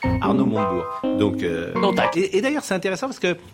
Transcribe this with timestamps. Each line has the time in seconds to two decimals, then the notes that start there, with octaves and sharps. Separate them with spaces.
0.02 A1 F2 C4 A#5 C#7
0.24 G3 G#3 C#4 D4
0.56 B4 E5 G5 C6 D#6
1.04 C4 D#4
1.75 F#3 A#3 A#4 C6 C#6 C7
2.01 C5 D5 G#5 A#5 B5 D6